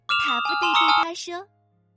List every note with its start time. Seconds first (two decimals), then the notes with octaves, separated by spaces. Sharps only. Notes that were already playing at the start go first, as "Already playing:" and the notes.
0.09 D6 F6 E7 F7
0.28 D#6
0.45 G#5 F6
0.62 G#5 C6 E7 F7
0.74 A#5 C#6 D#6 E6 C#7 G7
0.88 G#5 A5 D#6 F6